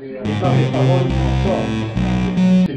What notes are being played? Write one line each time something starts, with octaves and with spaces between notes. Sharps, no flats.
G#2
C3
C3
C2
A2
B1
F#3